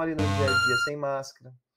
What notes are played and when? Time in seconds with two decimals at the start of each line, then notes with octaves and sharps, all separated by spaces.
0.18 G2
0.48 F6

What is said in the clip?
ali no dia a dia sem máscara,